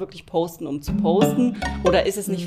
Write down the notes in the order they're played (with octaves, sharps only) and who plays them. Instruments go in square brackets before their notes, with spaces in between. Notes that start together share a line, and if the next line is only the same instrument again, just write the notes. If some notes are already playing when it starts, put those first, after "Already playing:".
[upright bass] F#3 G#3
[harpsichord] D3
[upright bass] C#2 [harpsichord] F#5 A#5
[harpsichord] C5